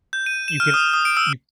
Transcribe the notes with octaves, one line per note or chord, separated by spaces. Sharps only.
G6
D#7
E7
F6
D#6
D#6
D7
E6